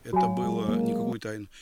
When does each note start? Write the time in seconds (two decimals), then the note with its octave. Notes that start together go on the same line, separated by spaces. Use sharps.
0.13 F#3 F#4 C#5 F5 G#5
0.44 G#3
0.68 A#3
0.73 G#3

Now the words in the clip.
Это было никакую тайну.